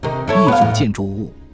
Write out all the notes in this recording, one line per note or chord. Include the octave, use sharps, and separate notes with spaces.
C3 D#3
E4 A4 C#5
B3 F5
A2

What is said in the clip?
一组建筑物